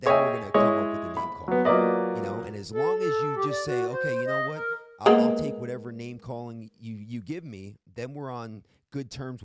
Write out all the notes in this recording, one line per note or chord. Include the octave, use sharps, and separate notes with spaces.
G#4 C#5 D#5 E5 G5 G#5
G#3 E4 G#4 C#5 D#5
B5
F#3 B3
F#3 A#3 F4 B4 D5 D#5
A4
A4
G4
D5
F#4
C5
D#5
A#4
G#3 A#3 B3